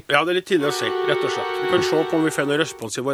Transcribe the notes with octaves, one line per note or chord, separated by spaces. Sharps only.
F#4 G4 A4 A#4 F#5 G5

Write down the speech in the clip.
Ja, det er litt tidlig å si, rett og slett. Vi kan se på om vi får noe respons